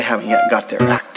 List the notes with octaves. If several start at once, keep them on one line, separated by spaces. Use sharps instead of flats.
F5
B2